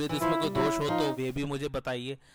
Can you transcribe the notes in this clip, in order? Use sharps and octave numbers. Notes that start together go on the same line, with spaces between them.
E3
F3 E4
G3
F#3 E4
F3 D#4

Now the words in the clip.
यदि उसमें कोई दोष हो तो वे भी मुझे बताइए।